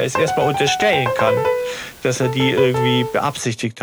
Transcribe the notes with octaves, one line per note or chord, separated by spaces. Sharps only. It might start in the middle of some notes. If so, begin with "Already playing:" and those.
C5
F#5
F#5
G5
F#5
F#5
G5
C5
C5
B4
A4
B4
A4
A4
B4
A4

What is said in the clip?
jetzt erstmal unterstellen kann, dass er die irgendwie beabsichtigt